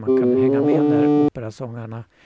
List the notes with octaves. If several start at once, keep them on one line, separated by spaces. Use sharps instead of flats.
C3
B2
C3
C#3
D3
D#3
D3